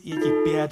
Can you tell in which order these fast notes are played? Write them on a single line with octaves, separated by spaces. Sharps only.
D#4 F4 A4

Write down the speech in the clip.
je ti pět,